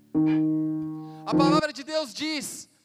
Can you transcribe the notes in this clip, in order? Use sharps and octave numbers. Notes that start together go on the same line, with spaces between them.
D#3
D#3 F3